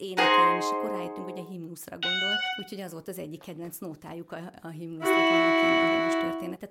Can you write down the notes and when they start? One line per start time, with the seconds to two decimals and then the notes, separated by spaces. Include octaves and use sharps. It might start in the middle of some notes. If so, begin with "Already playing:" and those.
0.17 D#4 F#4 G#4 C5
2.04 F#5
5.02 E4 F#4